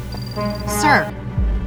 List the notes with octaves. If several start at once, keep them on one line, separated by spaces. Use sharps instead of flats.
G#3
G#3